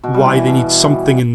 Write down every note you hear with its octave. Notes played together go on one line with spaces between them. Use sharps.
B2
G3
E3
E3
B2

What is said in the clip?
why they need something in